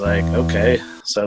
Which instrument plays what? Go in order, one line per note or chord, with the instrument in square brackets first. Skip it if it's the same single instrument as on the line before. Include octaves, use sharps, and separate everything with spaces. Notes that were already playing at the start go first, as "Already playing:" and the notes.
[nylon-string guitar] E2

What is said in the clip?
like, okay. So